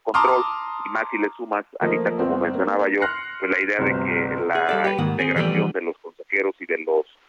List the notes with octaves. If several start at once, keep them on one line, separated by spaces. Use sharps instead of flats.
A5 A#5 C6 D6 D#6 F6
F3 A3 A#3 D#5
G1 C4
A#3
C6 F6 F#6 A#6 C7 C#7
G1 D2 C3
G#4
G3 A4 D5
G4 B4
G#2 D#3 A#3 F#5
C4 G#4
E3 F3 G3 A3 B3 D5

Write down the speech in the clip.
control y más si le sumas, Anita, como mencionaba yo, pues la idea de que la integración de los consejeros y de los